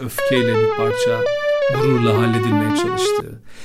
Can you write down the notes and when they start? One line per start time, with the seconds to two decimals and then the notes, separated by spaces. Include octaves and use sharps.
0.18 C#5
0.36 B4
0.54 A4
0.72 G#4
0.90 B4
1.26 D5
1.62 C#5
1.74 G#4
1.80 A4
1.98 G#4
2.16 F#4
2.33 F#4
2.52 D4
2.70 D4
2.78 F4
2.88 F#4
3.05 G#4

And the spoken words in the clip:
öfkeyle bir parça gururla halledilmeye çalıştığı,